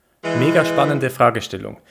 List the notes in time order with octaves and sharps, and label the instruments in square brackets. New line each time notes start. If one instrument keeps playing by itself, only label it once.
[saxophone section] E3 G#3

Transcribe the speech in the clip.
mega spannende Fragestellung.